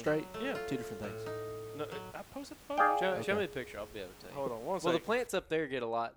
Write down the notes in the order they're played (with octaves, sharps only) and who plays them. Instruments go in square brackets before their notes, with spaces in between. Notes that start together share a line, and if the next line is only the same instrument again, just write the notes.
[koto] F#3
A3
F4
A2
D#4
F#3
[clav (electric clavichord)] G#4 D5 F5 G5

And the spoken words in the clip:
straight. Yeah. Two different things. No, I posted a photo. show, show me the picture. I'll be able to tell you. Hold on, one Well, second. the plants up there get a lot.